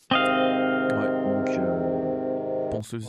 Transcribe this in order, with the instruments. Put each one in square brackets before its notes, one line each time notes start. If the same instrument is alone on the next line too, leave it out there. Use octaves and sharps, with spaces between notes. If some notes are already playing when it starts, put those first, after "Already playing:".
[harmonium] G#2 C3 D#3 [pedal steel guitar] C4 D#5 F5